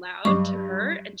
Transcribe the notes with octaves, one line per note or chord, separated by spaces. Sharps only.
G2 F#3 C#6